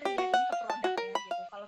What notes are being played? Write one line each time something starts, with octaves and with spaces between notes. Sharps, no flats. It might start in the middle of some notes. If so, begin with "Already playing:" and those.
G4
F#4
F#5
F5
A5
F#4
A#4
B5
F5